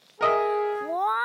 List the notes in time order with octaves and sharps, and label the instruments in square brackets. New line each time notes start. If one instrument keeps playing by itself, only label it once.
[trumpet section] G#4 [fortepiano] A#4 D#5 E5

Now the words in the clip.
魔